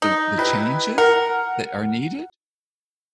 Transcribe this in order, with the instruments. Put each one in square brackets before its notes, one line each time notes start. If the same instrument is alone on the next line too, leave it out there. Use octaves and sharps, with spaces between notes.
[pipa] D#4
[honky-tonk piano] E4 G4 B4
[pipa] A#4 [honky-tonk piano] F#5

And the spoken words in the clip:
the, the changes that are needed?